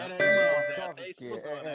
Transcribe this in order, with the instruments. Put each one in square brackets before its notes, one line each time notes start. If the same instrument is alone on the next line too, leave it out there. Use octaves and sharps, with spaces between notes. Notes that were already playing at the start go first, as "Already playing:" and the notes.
[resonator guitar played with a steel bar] D5 [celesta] G6 B6